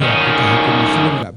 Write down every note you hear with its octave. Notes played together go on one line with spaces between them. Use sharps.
D#3 C#4